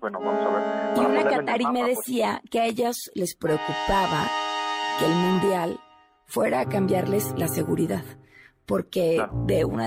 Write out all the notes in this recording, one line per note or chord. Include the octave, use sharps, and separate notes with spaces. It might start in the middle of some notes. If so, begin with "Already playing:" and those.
G#3 A3 C#4 G#4
D#4 G#4 D#5 F#5 A#5
G#2 C3
A#1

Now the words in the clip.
bueno, vamos a ver. Y una catarí me pues. decía que a ellos les preocupaba que el Mundial fuera a cambiarles la seguridad, porque de una